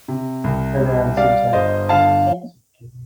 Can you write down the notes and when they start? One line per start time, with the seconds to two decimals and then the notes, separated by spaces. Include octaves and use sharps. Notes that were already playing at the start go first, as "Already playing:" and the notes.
0.08 C3
0.44 C2
0.81 G3
1.17 G3 D5 F5
1.53 G1 C5 D#5
1.89 D3 F5 A5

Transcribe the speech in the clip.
כזה אנשים להם כסף. כן,